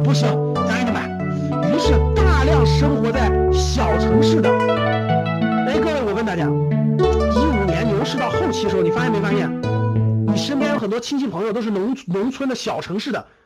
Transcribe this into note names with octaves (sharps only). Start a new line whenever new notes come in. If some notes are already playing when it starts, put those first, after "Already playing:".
Already playing: D3
B3
F#2 D5
F#5
F#2 E5
F#5
D3 E5
B3 E5
D5
B4
D2 A4
D2
D3
A3
D2 F#4
D2
A3 A4
F#4
A4
A2
A3 B4
B4
E5
A2 D5
F#5
E5
E3 F#5
E5
A3 F#5
E5
F#5
E2 A4
E2
D3
A3
F#4
D2 A4
D5
D2 B4
F#5
E3 E5
E5
B3 A4
D5
F#2 A4
F#2
E3
B3
A2 B4
A2
E3
A3 D5